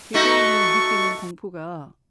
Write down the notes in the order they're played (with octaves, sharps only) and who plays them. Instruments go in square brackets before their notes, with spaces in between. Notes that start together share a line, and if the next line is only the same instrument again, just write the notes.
[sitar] A3 D#4 F#4 [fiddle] C#6